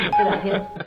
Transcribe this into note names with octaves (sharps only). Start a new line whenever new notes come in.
G#5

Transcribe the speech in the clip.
这两天